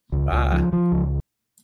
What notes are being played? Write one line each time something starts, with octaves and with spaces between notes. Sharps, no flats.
C#2
C#2
F3
F3
C#2